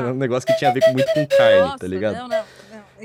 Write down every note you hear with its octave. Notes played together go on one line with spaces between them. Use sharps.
E5
F#5
E5
C#5
E5
D#5
C#5
E5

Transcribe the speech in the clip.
era um negócio que tinha a ver muito com carne, Nossa, tá ligado? Não, não, não.